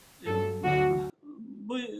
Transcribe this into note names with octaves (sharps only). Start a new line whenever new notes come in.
G2 F#3 A4
D2 D3 F#3 F#4